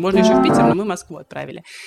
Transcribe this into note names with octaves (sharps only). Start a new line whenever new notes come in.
F#3 A3
C4
D3 A#3